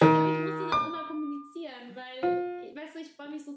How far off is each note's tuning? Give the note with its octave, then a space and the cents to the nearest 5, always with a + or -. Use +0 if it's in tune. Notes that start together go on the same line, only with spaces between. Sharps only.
D#3 +30
D6 +35
F4 +25